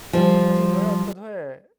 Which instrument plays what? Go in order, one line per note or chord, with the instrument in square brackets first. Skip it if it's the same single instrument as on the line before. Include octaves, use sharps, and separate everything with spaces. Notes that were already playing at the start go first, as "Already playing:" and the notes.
[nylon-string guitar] F3 G3